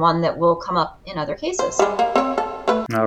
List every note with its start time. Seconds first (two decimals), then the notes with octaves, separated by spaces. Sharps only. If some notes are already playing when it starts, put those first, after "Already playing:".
1.59 C5
1.79 G3 G#3
1.99 A#3
2.16 C4 C#5
2.38 A4
2.68 A3 B4